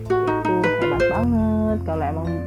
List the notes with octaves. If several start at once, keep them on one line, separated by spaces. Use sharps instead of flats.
F#4
D#4
D#4
B4
F4
C5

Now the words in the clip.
Itu hebat banget kalau emang